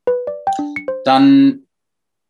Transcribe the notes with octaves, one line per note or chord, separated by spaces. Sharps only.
B4
D5
G5
D4
C#7
C5